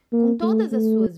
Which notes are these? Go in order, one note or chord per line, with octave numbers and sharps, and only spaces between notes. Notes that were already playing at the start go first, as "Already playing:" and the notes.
A#3
A3
A3